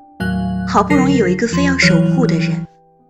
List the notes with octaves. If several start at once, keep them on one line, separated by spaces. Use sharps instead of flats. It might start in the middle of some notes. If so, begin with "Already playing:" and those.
D#2 A2 F#3 F5 G#5 F#6
F2 D3 F#3 A#4 A#6 C7
E2 F3 C6
A1 E3 F#3 C#5 F6 F#6